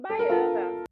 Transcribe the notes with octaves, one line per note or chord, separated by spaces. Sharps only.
A4
A#4
F4 A4